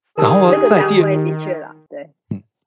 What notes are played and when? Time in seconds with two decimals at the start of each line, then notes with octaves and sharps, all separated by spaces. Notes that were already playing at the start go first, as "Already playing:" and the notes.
0.18 D#3 G4 G#4 A#4 A5 E6